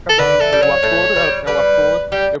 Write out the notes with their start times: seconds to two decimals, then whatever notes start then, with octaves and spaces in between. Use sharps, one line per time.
0.09 A4
0.19 D3 B4
0.41 E3 A4
0.53 G3
0.62 F#3 C#5
0.83 A2 A3
1.16 G3
1.47 G3 B4
2.12 G3 G4